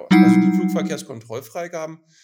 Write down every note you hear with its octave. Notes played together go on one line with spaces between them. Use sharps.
F#3 G3 D#4 E4 F#5 C7